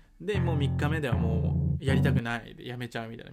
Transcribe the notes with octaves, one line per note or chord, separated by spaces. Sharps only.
F1 F2 C3
F#1 E2 C#3 F3
F2 C#3 F#3 B3